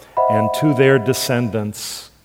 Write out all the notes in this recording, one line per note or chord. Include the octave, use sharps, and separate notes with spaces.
C5 D#5 E5 F#5 B5